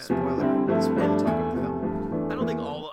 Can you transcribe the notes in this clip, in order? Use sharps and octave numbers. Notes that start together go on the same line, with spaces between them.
E2 C3 F3
D3 G3 C4 E4
G2 F3 A3 C4 E4
G2 F3 A3 D4
E2 E3 A3 E4
E2 C3 F3 A3
G2 F3 A3
E2 E3 A3 D4
E2 E3 A#3